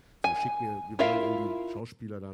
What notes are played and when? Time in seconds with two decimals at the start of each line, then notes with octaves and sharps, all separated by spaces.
0.24 G#5
0.99 E4 F4 A#4 E5 F5